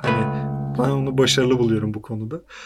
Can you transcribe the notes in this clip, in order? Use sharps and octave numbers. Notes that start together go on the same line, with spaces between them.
C#2 A3 B4